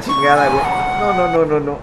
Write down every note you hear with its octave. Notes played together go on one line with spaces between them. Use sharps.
C#6
G#5
F#5